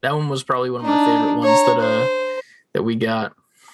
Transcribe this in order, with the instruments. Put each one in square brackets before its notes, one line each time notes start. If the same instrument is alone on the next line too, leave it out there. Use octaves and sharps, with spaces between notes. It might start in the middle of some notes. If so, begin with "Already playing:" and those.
[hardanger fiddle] D4 D#4
C#5 A#5
C5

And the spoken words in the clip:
That one was probably one of my favorite ones that uh that we got.